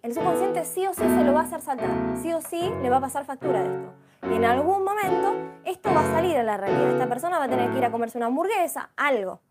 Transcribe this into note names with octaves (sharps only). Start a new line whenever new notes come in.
E3 B3 A4
E2 B2 F#3 A3
E2 C#3 F#3 A3
F#2 C#3 E3
C#3 F#3 C#4 F#4 A4
F#2 F#3 C#4 F#4
E3 C#4 F#4 A4
F#2 C#3 E3 A3 E4
C#3 E3 B3 F#4 A4
A2 F#3 A3 C#4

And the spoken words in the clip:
El subconsciente sí o sí se lo va a hacer saltar, sí o sí le va a pasar factura de esto. Y en algún momento esto va a salir a la realidad. Esta persona va a tener que ir a comerse una hamburguesa, algo.